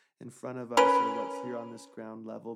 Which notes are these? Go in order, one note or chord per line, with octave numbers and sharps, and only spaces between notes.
C#4 A#4 B4